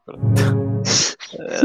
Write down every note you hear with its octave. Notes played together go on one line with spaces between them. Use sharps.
F#2 A2 C#3